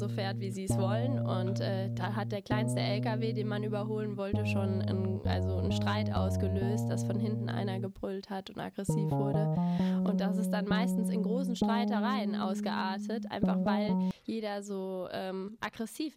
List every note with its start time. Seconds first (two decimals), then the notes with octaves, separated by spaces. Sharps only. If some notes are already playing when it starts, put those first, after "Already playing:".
Already playing: A#2
0.69 A#2
2.51 B2
4.33 G#2
5.25 F#2
5.70 G#2
6.16 F#2
6.61 A#2
8.89 D#3
9.11 C#3
9.34 D#3
9.57 F3
9.79 F#3
10.70 F#3
11.61 G#3
13.43 F#3
13.66 G#3
13.89 F#3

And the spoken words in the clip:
so fährt, wie sie es wollen. Und äh, da hat der kleinste LKW, den man überholen wollte, schon ein, also einen Streit ausgelöst, dass von hinten einer gebrüllt hat und aggressiv wurde. Und das ist dann meistens in großen Streitereien ausgeartet, einfach weil jeder so ähm, aggressiv